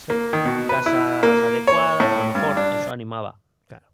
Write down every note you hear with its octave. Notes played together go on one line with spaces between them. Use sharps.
A#3
D#3
B2
B4
E4
A#3
C#5
A2
G2
D4